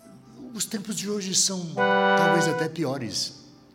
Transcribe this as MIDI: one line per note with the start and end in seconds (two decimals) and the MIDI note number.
1.77 2.47 55
1.77 2.63 71
1.77 2.65 78